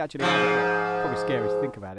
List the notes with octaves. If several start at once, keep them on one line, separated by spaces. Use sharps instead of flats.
G#2 F3